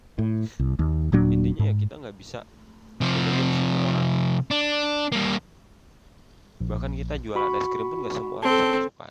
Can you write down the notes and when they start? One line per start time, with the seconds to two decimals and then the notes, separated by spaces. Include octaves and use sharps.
0.19 A2
0.59 C2
0.79 D#2
1.12 D#1 A#2 F#3 D4
1.59 G#2
3.01 C3 F3
4.51 D4
5.12 G3 A#3
6.61 A#1
7.35 F#4 B5 C#6
8.43 C4 A4 A5